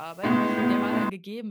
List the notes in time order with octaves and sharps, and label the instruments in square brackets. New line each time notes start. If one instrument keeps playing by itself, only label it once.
[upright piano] A2 G#3 B3
A2 G#3 B3
A2 G#3